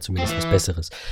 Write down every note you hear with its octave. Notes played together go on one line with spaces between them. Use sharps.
C4
A2
E3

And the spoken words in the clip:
zumindest was Besseres.